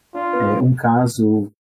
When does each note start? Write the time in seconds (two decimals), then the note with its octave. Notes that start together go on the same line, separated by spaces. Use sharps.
0.14 D4 F4
0.33 B3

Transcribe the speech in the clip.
É, um caso